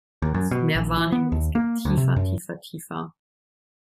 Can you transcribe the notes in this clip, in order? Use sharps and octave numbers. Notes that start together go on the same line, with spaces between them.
D#2
F#2
B2
A#1
E3
B3
D#2
A#3
D2
C3
F#2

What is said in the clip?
Es ist mehr Wahrnehmung, es geht tiefer, tiefer, tiefer.